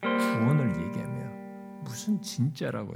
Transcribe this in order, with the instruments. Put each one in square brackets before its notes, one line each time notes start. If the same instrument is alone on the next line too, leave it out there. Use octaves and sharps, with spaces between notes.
[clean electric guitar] G3 A#3 C5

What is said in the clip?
구원을 얘기하며 무슨 진짜라고